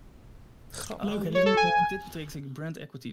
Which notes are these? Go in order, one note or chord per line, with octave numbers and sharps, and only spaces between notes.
C#5
A4
G#5